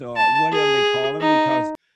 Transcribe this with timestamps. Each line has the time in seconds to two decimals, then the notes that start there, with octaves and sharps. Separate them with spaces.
0.17 A5
0.52 G#4
1.20 D#4